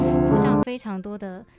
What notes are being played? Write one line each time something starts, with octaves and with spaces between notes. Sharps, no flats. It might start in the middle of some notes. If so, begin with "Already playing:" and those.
Already playing: D2 C3 F3 C4
D3 G#3 D4